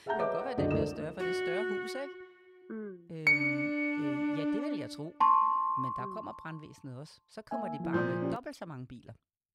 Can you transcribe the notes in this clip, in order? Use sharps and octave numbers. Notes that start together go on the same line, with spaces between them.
G#4 E5 F#5 A5 A#5 G6
G#4 B4 C#5 D#5 E5 D6
B4 F#5
C#2 F#2 D3 F#4 D5 D#5
D2 A3 E4 A#4 D#5 E7
F#4
D4 C#7
A5 C6 C#6
A#3 E5 G#5
F3 E4
A#2 F3 D5 C6 G6
C#4 G4